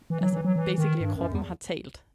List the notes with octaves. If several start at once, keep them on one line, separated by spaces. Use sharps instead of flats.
E3
F#3
E3
F#3
E3
D#3
G2
F#2
E2